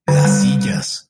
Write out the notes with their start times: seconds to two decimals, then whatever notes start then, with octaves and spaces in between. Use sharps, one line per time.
0.08 D3
0.25 G3